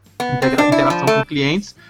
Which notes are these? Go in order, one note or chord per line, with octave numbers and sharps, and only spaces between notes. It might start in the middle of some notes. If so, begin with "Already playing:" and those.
B3
C4
D4
E4
F3
A3